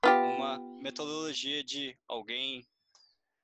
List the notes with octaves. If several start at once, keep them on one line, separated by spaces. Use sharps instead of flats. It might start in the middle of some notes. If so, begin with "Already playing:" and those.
B3 F4 G4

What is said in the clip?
uma metodologia de alguém,